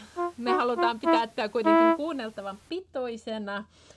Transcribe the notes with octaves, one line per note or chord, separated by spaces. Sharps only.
F4
F#4
F4
E4
E4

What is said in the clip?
me halutaan pitää tämä kuitenkin kuunneltavan pitoisena.